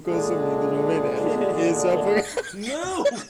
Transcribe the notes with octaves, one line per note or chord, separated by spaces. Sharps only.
A#2 D3 G#3 D4 G#4